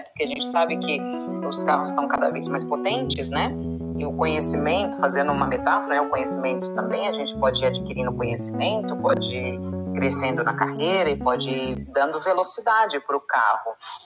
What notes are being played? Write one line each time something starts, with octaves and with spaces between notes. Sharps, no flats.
B3
B3
B3
F#3
B3
B3
E4
F#3
E4
F#3
C#4
C#4
B3
B3
E3
F#4
B3
F#4
C#3
E2
E2
E2
E2
E2
E2
E2
E2
E4
E2
A3
C#4
C#4
F#3
F#3
C#2
C#4
C#4
C#4
A4
A4
C#4
F#3
F#3
F#3
A3
A3
A3
A3
C#2
B2
F#3
C#2
C#2
B2
A2
A2
B3
F#3
B3
A2
F#3
F#2
F#3
F#2
F#3
F#2
C#3
C#3
E3
C#3
C#3
A3
F#3
C#2
B3
C#3
B3
C#2